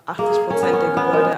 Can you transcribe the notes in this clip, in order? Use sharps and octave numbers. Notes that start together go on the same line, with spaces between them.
A#3 G#4
C#4 A#4
B3
C#4
B3
G#3